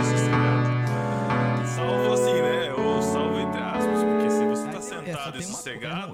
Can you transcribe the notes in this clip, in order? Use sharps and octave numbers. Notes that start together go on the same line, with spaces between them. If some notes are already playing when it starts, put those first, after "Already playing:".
Already playing: B2 D3 G#3 B3 D4
B2
C#3 G#3 B3 D4 F4
B2
G#3 B3 F#4 B4
F#2 D3 F#3 A3
A3 B3 D4 G#4